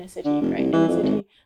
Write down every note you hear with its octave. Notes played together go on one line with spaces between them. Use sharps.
D3
F1
C2
E3
F2
G#1